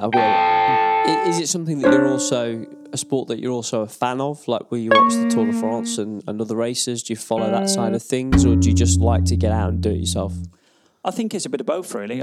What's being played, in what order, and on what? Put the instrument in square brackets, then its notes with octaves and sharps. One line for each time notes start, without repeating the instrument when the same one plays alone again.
[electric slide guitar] A4 G5
[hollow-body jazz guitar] D4 C5 C#5
[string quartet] A#3 [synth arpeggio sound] C#5 C#6
[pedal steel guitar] G3
[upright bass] F2 C#4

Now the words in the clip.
I will. Oh. Is it something that you're also a sport that you're also a fan of? Like, will you watch the Tour de France and, and other races? Do you follow that side of things, or do you just like to get out and do it yourself? I think it's a bit of both, really.